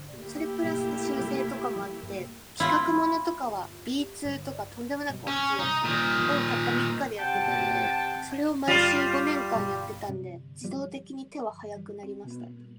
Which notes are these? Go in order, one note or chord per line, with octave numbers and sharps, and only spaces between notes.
A3 A#3 E4 G4
E4 F4
C#4
D#4
A#2 D#3
C3 F#5 G5 A5
G3 F4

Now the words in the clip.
それプラス修正とかもあって、企画ものとかは B2 とかとんでもなく大きいやつをたった3日でやってたんで、それを毎週5年間やってたんで、自動的に手は速くなりました。